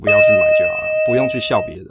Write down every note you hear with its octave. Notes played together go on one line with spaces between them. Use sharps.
D#5 E7